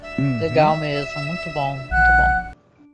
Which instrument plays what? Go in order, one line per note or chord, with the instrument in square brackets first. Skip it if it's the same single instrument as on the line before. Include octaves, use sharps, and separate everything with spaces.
[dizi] E5
[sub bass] A#1 [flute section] F#5 F#6